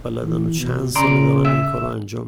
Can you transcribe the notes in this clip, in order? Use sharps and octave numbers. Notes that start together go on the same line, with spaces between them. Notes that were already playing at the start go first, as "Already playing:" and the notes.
E3
B2
C#3 D5 A#5 C6
E5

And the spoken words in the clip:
بلدن و چند ساله دارن این کار رو انجام